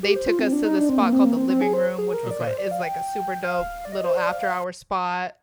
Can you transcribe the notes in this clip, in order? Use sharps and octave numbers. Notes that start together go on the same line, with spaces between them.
G4
C5
F4
C4
D4
D#4
D4
C4
A#3
C4
A#3
C4
C4
G#4
C5
G#4
A#4
D5
C5
D5
F5
G5
F5
D5
D#5
C5
D5
F5
F5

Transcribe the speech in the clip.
They took us to this spot called the living room which was Okay. like is like a super dope little after hour spot.